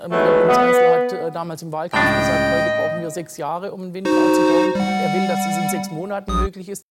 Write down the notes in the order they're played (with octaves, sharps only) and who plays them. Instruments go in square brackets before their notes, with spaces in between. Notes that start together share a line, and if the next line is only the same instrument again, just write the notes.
[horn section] D#3 E3 F#3 G#3 A3 B3
B3
[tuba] C#2 [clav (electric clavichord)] A2 D4 [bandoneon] D#5 [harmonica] G5
[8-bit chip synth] D#4 F#4 C5
G3 F#5
A#1 D#6